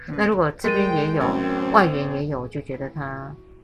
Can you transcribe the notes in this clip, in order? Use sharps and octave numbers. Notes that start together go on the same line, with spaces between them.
G#3 A#4 G5 A6 D#7
A1 F#2 C4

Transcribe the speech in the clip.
那如果这边也有外援也有，我就觉得他。